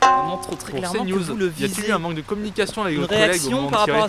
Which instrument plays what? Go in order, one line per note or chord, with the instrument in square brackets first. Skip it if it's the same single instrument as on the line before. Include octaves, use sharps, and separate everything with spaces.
[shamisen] F#3 C4